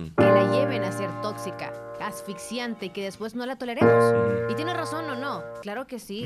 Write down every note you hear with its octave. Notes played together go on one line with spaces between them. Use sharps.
A#2 G3 D4 F4
A#2 A#3 F4